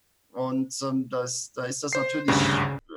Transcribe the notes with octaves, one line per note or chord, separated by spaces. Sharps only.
C5 C7
G#1 D2 G2 C#3